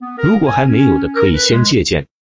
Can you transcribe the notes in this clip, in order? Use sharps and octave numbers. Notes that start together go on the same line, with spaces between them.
B3
A#4
G#5
C#4
A#4
B4
G#3